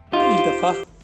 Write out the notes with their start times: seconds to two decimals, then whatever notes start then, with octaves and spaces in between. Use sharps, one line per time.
0.13 D#4 F4 G4 C5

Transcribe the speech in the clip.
İlk defa